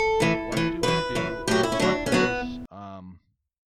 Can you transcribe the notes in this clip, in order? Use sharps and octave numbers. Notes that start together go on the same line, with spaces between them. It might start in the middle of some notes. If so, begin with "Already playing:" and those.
Already playing: A4
A2 E3
A2 E3
F#2 E3 B4
F#2 E3
A2 F#3 G4
E4
C#4
A2 F#3 D4
C#4
D3 F#3 B3